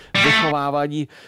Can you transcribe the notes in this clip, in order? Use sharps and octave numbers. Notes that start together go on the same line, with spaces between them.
G3
A3